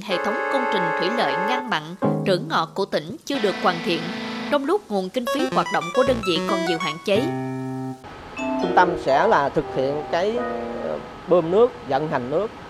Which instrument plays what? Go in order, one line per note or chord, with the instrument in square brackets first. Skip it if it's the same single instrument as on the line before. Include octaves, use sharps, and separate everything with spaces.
[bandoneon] D4 G#4 A4 C5 C#5
[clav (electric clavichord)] D#3 G#3 B3 C#4 C5
[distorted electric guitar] A3 B3
[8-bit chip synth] C#5
C4
F3
B5
D6
C#5
A#1
E6
F#3
E4
F#5
C#6
[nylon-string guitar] C3
[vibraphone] C4 D4 E5 A5
E4 F#4 A#4 D5 D#5 F#5
C5 G#5 A5 B5
[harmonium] B2 G4
[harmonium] A#2 A#3 [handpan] B4 D#5